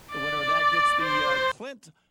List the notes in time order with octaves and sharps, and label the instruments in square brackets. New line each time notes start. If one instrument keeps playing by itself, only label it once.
[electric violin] D5
C5